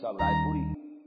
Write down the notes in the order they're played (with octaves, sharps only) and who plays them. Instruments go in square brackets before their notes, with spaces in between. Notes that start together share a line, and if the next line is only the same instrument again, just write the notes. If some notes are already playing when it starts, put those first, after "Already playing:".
[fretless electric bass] D#2 D#3 G3 C#4 [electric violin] A#5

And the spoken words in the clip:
صاحب رائے پوری،